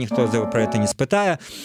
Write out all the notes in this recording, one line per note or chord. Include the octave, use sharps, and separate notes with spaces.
A3 A#3 C4 C#4 A4 D5
F#4 G#4 D5 E5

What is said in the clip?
ніхто за про это не спытае